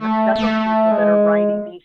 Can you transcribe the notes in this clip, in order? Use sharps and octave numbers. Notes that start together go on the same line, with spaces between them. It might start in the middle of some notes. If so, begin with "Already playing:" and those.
Already playing: A3
A3
G#3